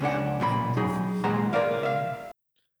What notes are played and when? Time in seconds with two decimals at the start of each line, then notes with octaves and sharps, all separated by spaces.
0.01 C#2 C#4 D4 F#5
0.40 B1 A#2 G#4 B5
0.77 F#3 D#4 G#4
1.24 D#2 A#2 G#3 C5 F#5 A#5
1.53 A#4 C5 D5 F5
1.83 E5 F5